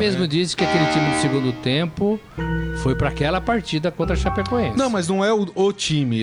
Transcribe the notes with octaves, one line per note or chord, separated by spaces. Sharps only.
D#4 G4
B1 E3 A#4 A#5 F#6
C2 F#3 G4 E6
F#2 G5 C#6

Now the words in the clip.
mesmo disse que aquele time do segundo tempo foi pra aquela partida contra a Chapecoense. Não, mas não é o, o time.